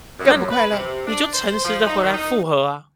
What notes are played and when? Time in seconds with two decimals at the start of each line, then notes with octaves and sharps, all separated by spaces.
0.19 F#2
0.50 B4
0.72 C3
1.07 D4
1.34 C5
1.65 F3
1.87 D#4
2.03 D#3
2.14 D#4